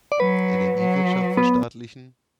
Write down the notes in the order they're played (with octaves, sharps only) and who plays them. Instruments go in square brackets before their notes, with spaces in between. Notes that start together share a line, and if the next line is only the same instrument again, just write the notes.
[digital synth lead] D5
[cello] F#3 [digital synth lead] B4
[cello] F#3
[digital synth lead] B3